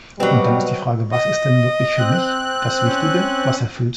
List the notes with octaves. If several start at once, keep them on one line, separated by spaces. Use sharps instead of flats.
B2 F#3 G3 C4 B4 D#5 F#5
D#5
C4 F#6
C#4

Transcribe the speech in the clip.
Und dann ist die Frage, was ist denn wirklich für mich das Wichtige, was erfüllt